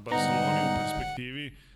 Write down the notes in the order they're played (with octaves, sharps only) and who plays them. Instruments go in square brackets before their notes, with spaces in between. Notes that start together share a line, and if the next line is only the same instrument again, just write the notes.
[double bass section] G#2 D3 G3 [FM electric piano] B3 A#5 [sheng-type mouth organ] D#4 [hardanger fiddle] F#5